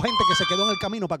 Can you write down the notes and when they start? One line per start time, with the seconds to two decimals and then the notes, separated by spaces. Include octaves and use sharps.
0.08 C6
0.19 C#6
0.31 G6
0.42 D6